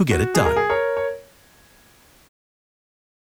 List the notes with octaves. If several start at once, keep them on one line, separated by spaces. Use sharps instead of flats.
F#4
B2 F#3 A#3 G#4
A#4
G#4
A#4 C#5
C#5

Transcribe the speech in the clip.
who get it done.